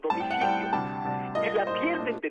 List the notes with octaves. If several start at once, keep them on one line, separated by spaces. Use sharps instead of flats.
A2 G3 C4 A5
G5
F#5
A2 G3 C4 G5
D2 C3 G3 D4 A5
D2 C3 G3 D4
A#2 G3 A#3 D#5
A#2 G3 A#3 C5
A#2 A3 D4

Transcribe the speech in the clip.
domicilio y la pierden de